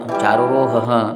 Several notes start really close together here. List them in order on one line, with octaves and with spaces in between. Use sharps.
E3 G4 G3